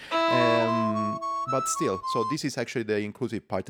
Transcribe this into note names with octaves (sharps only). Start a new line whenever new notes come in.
E4 E6
C6
C#6
A#5
C6
C#6
C#6
E6
C#6
C6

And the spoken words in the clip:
Um, but still, so this is actually the inclusive part.